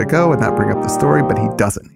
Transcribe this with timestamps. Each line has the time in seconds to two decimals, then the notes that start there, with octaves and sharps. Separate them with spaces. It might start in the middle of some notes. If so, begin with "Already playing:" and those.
Already playing: C#3 G3
0.16 F4 G#4
0.43 A#2 G3 F4 G#4
0.72 D#4 G4
1.01 A#2 F3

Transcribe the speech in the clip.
it go and not bring up the story, but he doesn't.